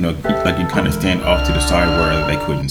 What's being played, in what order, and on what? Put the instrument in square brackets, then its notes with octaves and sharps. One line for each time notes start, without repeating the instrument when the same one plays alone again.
[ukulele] G4 B4 E5 [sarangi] A4
[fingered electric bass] D#1 E3 G#3 [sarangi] E4 [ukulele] A#4 B5
[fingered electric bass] C2 [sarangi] D3 [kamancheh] F6
[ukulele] A#5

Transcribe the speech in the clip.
know, like you kind of stand off to the side where they couldn't